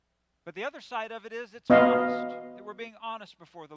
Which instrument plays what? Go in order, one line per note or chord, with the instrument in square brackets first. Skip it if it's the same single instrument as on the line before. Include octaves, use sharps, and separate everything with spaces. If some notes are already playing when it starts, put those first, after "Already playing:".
[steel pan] B3 D#5 F5